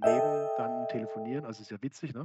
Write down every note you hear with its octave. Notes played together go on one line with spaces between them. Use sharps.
A4 D#5 E5 G5